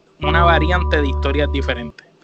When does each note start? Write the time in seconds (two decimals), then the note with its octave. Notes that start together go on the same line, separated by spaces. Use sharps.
0.23 D2 D3 F#4 D5 B5 D6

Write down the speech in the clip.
una variante de historias diferentes.